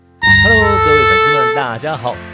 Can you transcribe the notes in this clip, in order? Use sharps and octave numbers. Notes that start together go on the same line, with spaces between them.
D2 G2 A#5
A4